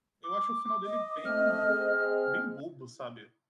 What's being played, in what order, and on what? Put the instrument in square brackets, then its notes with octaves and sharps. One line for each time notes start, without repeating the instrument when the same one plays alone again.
[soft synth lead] D6
[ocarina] D#5
[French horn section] A3 C4 [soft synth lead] F6
[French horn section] C4 G#4